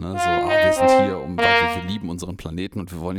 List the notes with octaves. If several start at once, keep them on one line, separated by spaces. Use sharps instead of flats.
F4
D#4
C4
A#3